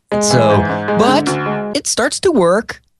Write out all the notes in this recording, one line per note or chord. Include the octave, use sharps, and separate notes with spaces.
G#3
E3
G#2
G#2
G#3
D3
D2
G#3